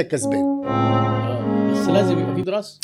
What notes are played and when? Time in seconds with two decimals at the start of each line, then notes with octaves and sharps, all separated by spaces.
0.22 C#4
0.65 C#2 A2 C4
1.40 G#3 A#3 C#4
1.85 A#2 F#3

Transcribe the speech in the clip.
الكسبان. آه بس لازم يبقى في دراسة